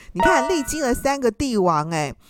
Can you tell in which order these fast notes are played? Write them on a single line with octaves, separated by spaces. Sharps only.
A#5 E5 F#6 D6